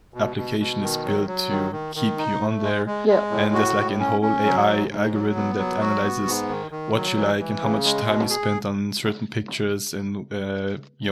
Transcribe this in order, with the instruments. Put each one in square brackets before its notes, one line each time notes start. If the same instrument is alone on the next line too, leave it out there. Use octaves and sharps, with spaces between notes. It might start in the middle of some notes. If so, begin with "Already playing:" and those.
[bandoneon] B2
B2
B2
D#3
F#3
F#3
D#3
D#3
D#3
D#4
A3
G#3
G#3
G#3
A2
F#4
A2
C#4
C#4
F#3
G#2
G#2
F#3
B3
F#3
F#4
B3
G#2
D#3
D#3
F#3
E3
E3
C#3
G#3
B2
G#4